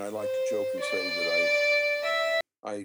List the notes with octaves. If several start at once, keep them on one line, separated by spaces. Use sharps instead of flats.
C5
D5
E5